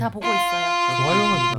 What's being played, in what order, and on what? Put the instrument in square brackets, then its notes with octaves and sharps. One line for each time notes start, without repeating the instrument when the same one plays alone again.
[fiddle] F4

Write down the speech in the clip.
다 보고 있어요. 다 좋아요만 보고 좀.